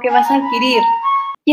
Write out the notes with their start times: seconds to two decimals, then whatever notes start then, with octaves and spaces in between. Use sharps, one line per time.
0.09 G#5
0.25 A#5
0.41 B5
0.72 A#5
1.03 C#6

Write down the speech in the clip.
que vas a adquirir. Y